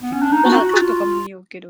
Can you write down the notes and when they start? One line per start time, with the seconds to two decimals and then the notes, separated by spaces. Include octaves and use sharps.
0.02 B3
0.12 C#4
0.22 D4
0.32 D#4
0.45 F#4
0.58 F#4
0.72 F4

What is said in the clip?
だ納から、豆とかも匂うけど。